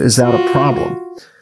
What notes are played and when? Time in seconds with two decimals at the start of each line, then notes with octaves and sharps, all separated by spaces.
0.18 F4 F#4